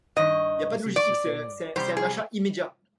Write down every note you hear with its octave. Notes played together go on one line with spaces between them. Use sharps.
G2 D#3 D#5
D5
C3 D#3 G3 C5
G#4